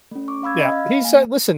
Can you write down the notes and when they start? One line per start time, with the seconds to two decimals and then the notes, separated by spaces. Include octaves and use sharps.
0.11 A3 C#4
0.28 C#6 D6
0.42 C#4 F5 B5 E6 G#6
0.59 D#5 B5
0.72 F5
1.01 A#3 G#5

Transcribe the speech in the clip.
Yeah, he said, listen.